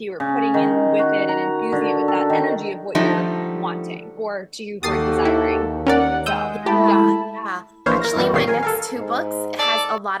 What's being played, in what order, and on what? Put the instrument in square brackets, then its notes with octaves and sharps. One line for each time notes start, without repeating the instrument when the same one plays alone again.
[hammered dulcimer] C#3
D#3
F#4
A#5
D3
A4
D#3
[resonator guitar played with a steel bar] D3 F3 G3 A3 D#4
[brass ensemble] D#2 [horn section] F#4 G4 A4 [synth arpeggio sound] D#6 A6 C7
[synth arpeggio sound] E4
[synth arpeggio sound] C#4 A#4 D5 [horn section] F#5
[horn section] G#3 [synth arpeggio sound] D#6 E6 G6
[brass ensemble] G#3 A3 E4 [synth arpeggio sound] G4 [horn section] A5 B5
[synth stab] A#1 E3 C5 C#5 F5
A#4 A#6
F#2 B2 E3 G3
C#2 A#2 D#3 G4 C#5 C7
A#4 G#5
A4 A#4 F5
[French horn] G#2
[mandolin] A4 [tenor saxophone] D5